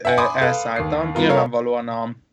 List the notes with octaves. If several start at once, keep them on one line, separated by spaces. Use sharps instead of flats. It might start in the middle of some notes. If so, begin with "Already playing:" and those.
E5 F#5 G#5
G#5 B5 C6 D6 D#6
A4 B4 F5
D#2 C7
G3 B3 F4 A#4
A4 A#4 C#5 F5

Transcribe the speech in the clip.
elszálltam. Nyilvánvalóan a,